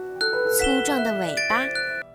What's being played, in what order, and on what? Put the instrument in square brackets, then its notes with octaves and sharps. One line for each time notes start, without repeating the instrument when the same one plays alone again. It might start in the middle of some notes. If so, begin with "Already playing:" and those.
Already playing: [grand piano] F#4
[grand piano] A4 [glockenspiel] F#6
[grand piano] B4
A4
[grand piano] F#5 [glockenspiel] B6 E7 G7
[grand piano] F#5
[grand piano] E5 [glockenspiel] F#6
[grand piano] D5
[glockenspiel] A6 D7
[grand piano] C5
[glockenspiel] F#6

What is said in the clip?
粗壮的尾巴，